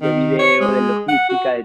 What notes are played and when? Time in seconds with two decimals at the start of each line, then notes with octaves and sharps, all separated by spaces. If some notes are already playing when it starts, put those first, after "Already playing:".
0.02 D#3
0.39 C#5
0.61 G#3
1.09 F#5
1.29 F#4